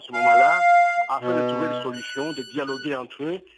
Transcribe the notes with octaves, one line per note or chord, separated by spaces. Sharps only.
F5
B2
F#6
F#6